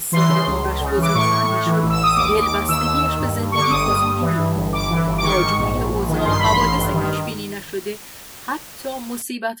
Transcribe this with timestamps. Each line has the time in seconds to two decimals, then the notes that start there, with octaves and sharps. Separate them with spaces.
0.12 E3 C6
0.29 C#3
0.47 C#2
0.64 C#2
0.81 C#3
0.98 E3 D6
1.14 A2 C#6
1.32 A2
1.49 A2
1.66 E3
1.82 A1
1.90 E6
2.00 A1 D#6
2.16 D#2 D6
2.34 D#2
2.42 D6
2.51 D#2
2.69 D#3 E6
2.85 D#2
3.02 D#3
3.19 G2
3.37 G2
3.52 D3 C#6
3.62 D6
3.70 G1 D#6
3.87 G2
4.04 G2
4.21 E3
4.38 G2
4.55 G1
4.72 G1 D6
4.90 E3
5.06 G1
5.18 D6
5.23 D#3 C#6
5.41 G#2
5.58 A#1
5.75 A#1
5.92 A#1
6.09 D#3
6.26 G2 C6
6.39 A1 B5
6.53 C6
6.60 A1
6.78 G2
6.94 D#3